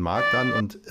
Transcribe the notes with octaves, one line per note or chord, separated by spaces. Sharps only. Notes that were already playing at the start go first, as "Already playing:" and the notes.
D5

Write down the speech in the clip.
Markt an und